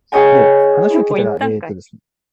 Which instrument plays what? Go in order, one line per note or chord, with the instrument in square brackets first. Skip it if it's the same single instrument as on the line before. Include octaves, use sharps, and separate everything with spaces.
[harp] G#4 C#5 D#5 G5 G#5